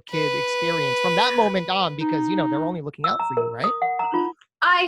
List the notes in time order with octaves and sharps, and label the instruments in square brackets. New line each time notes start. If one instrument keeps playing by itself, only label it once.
[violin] B4
[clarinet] D#4
[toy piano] E6
A#5
A#4
D#6
F#5
A#5
F4